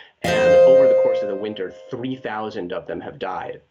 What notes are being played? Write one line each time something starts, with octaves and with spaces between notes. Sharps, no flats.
C5 D#5 F5